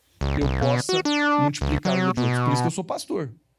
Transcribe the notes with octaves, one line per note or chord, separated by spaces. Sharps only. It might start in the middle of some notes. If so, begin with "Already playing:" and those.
C#2
C2
B2
F#4
D4
C#2
F#3
B2